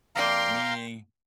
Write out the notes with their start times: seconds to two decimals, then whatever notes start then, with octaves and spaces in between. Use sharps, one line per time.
0.16 F2 A#3 D5 F5 G5 A#5 C6